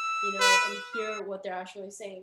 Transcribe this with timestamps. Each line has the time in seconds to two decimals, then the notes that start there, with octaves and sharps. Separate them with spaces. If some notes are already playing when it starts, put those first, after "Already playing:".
Already playing: E6
0.40 B4
0.93 F6
0.99 E6